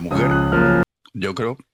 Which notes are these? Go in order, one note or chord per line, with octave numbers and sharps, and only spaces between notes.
C#2 C#3 F3 D#6
F#6
F#2 C#3 F3 A#3 F6